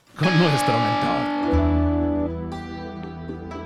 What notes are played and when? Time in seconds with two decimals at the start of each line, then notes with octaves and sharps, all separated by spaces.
0.24 D4 G#5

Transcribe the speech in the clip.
con nuestro mentor.